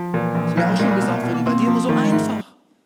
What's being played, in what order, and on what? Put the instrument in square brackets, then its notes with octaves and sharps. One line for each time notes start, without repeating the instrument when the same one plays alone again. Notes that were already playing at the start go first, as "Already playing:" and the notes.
Already playing: [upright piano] F3
[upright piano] A#2 [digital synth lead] E3
[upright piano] A#1
[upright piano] B1 [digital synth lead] F3
[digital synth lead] F#3
[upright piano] A#2 [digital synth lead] G#3
[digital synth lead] G3
[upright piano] B2 [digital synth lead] G#3
[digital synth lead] A3
[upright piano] B2
[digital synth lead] A#3
[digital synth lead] A#3 [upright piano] C4
[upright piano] F3
[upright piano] D#3 [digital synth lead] A#3
[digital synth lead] A3
G#3
[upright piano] G#2 [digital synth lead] A3